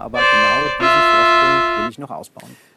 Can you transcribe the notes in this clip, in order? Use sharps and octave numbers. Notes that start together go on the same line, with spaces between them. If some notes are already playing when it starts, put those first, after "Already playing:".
C5 D5
F4 E5